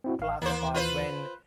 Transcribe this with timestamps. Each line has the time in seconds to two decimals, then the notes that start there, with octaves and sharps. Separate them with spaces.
0.04 C4 E4 F#4
0.19 A1 F5
0.42 D#2 E3 A#3 C5
0.75 F4 B4 C5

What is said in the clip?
class apart. When